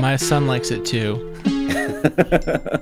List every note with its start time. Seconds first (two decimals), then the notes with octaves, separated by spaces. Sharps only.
0.21 E3 F4 A4
1.45 C#4 G#4